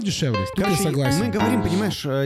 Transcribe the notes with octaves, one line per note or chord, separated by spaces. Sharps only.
C5
G4
C#4
G#2 E4 A#5